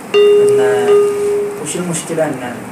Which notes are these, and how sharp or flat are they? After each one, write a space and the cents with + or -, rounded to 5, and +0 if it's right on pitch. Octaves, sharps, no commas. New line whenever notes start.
G#4 -15
G#4 -25